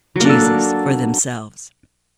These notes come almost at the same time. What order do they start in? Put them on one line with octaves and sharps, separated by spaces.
F#3 A#3 D4 A4